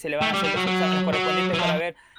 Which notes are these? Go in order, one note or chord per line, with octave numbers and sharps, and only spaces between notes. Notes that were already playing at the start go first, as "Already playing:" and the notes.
A3
G3
G3
F#3
F#3
F#3
E3
F3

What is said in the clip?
se le van a hacer los exámenes correspondientes para ver